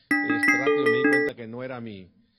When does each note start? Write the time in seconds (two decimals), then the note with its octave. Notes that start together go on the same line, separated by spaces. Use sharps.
0.11 D4 B6
0.30 D4
0.43 B6
0.48 D4 C7
0.67 A4
0.86 A4 B6
1.04 D4
1.13 B6